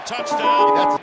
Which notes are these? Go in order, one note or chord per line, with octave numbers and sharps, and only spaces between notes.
D5
D4
B4
G#4
D4